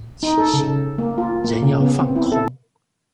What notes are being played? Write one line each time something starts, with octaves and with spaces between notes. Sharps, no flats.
D#4
A4
C#3
A#3
F4
A#3
C#3
B3
C4
E4
A4